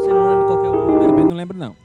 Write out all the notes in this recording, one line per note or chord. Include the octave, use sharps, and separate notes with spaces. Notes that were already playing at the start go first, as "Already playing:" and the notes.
Already playing: G4 A#4
G4 A#4
E4 G#4
D#4 G4
C#4 E4